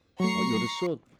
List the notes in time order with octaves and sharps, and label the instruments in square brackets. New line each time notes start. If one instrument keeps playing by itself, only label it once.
[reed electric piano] F#3 A3 [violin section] A#5 C#6 C7